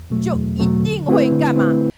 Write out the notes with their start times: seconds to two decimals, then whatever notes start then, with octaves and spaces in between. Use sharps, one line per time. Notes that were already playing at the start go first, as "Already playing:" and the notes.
Already playing: E2
0.10 B2 F#3 A3
0.35 E2
0.60 B2 F#3 A3
0.83 D3
1.08 A3 C4 E4 B4
1.32 D3
1.56 A3 C4 E4 B4